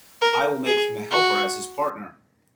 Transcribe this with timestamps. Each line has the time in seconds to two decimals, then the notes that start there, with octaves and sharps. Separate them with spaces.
0.21 A#4
0.66 G#4
1.11 F#4